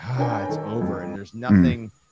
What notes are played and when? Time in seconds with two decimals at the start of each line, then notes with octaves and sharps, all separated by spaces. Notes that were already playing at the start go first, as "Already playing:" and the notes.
0.17 C#4 D4 A#4 B4 G5 G#5
0.49 D#3 A4
0.81 F2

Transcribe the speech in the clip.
ah it's over, and there's nothing.